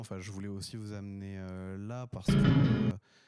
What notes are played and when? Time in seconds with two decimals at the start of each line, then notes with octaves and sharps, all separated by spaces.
2.28 A1 C#3 G3
2.45 A#2 C#3 E3 C4
2.64 B2 G#3 A3